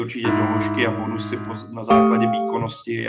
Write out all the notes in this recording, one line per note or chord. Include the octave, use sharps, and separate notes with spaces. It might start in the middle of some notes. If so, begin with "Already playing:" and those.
G#2 E4
A3 G4 F5 C#6 D#6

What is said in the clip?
určitě doložky a bonusy na základě výkonnosti